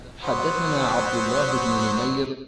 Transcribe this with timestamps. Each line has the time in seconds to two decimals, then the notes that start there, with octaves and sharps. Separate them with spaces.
0.23 F#3 B3 C5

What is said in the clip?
حدثنا عبد الله بن نمير